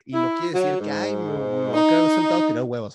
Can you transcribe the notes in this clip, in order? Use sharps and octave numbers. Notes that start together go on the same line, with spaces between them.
E4
F#3
G#2
D#4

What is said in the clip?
Y no quiere decir que, ay, me, me voy a quedar sentado a tirar huevos,